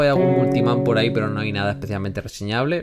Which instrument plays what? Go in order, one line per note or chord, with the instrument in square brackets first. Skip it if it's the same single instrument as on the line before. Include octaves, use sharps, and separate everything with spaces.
[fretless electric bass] C#3 F#3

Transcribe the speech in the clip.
Hay algún multiman por ahí, pero no hay nada especialmente reseñable.